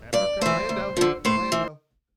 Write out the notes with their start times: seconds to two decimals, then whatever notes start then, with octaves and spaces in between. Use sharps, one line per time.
0.13 G2 D5
0.41 E3 A3 C5
0.69 D2
0.97 D3 F3
1.25 A2 C5
1.52 E3